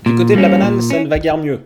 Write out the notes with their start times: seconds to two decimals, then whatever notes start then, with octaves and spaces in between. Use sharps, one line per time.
0.06 A#2
0.35 G3 A#3 C#4
0.62 A#2
0.90 C#4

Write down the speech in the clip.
Du côté de la banane, ça ne va guère mieux.